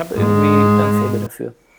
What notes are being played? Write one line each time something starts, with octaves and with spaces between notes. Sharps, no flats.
G#2 G#3